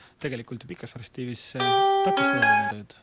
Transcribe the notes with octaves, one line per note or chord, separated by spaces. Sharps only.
G4
C#4
G#5